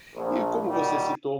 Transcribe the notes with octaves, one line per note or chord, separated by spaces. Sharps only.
A#1
A#2 D#3 F#3 G3